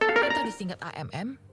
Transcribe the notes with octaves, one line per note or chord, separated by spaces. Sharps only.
A4
F5
A#4
D5
A#5